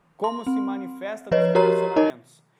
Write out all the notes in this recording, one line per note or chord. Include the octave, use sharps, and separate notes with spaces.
C6
C4
F3 B4 C#5 D#5
F#4 G4 A#4 C#5 A#5
D#4 A#4 C#5 D#5